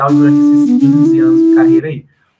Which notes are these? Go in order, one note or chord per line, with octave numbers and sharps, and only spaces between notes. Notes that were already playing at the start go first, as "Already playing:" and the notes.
D4
B3
C#4
D4
E4